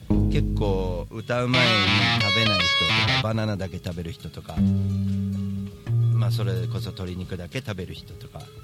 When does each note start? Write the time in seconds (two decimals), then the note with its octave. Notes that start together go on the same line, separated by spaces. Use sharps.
0.10 G1 G#2
1.54 E3
1.66 F#3
1.87 A2
2.01 A#2
2.21 C#5
2.47 D#5
2.61 C#5
2.89 A2
3.08 C3
4.57 G2 G3
5.86 A#2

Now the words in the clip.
結構歌う前に食べない人とかバナナだけ食べる人とかまあそれこそ鶏肉だけ食べる人とか